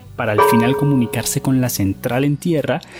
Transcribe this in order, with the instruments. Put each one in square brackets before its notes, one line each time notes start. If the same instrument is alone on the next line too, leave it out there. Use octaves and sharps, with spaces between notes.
[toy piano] G#4 C#5 A#5 B5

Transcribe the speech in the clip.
para al final comunicarse con la central en tierra,